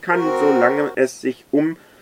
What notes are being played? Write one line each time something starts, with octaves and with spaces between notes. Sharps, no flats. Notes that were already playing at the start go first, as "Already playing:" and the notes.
C4 F#4 A#4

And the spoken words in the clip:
kann, solange es sich um